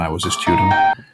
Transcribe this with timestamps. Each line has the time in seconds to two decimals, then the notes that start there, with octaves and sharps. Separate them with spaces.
0.23 D6
0.47 D#4
0.71 G5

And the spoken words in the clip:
I was a student,